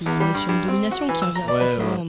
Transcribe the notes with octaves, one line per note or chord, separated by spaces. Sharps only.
E2
G3
G2
G2
C4
F#4
E3
E6
A#5
D5
B4
A#1